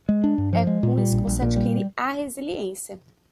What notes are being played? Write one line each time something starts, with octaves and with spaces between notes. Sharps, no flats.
G#3
D4
G2
F3
G#3
A#2
G3
A#1
A#1
A#2
G3